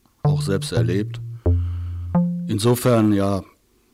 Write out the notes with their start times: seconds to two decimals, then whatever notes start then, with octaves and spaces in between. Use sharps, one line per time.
0.25 D3
0.77 A#2
1.46 F2
2.15 F3